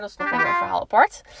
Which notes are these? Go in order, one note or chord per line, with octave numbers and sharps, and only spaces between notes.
D4
G4
B3
G4
F4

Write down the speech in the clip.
Dat is nogal weer een verhaal apart.